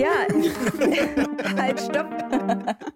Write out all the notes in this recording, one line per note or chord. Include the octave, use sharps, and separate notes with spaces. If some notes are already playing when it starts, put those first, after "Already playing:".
Already playing: G4
G#4
G#3
G#3
D4
D4
D4
G3
A#3
D#4
A#3
G3